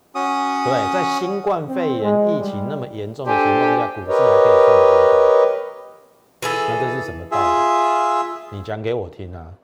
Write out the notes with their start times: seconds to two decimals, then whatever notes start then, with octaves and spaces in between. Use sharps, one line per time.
0.15 C#4 F#4 D#6
1.68 C4
2.02 G#3
2.39 G3
3.27 D4 G4 A4 C5 G#5
4.08 G4 A#4 B4 C#5 D#5
6.42 E3 G#4 A4
7.32 F4 G#4 E5